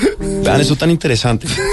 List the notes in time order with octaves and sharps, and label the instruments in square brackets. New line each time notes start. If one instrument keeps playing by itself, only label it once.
[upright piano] D#3 [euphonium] G3
[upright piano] C3
D3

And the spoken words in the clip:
Vean eso tan interesante.